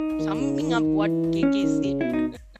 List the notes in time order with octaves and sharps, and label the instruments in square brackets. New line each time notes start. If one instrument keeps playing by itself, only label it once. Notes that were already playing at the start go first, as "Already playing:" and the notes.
Already playing: [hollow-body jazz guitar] D#4
[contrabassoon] D#3
C#3
D#3
E3
D#3
E3
[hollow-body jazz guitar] C#4
[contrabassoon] D#3
C#3
[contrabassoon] B2 [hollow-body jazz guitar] E4
[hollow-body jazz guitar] D#4